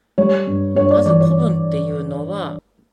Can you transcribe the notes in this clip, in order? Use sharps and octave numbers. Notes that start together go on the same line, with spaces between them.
G3 C#5
G2
G2 C#5
D5
E3 D5
C#5